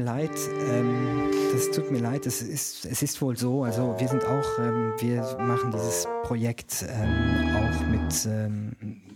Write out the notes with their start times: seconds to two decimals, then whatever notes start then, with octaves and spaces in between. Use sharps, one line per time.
0.15 D3 D4 G4
3.67 F#2
4.10 A4
5.17 C3
5.39 G4
5.73 F2
6.05 A#3
7.03 D#2 B3 C4 D4 E4 G#5